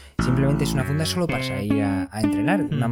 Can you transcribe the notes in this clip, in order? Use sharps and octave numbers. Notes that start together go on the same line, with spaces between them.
A1
F#2
C3
C#4
D4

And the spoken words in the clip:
simplemente es una funda solo para salir a, entrenar, una hmm.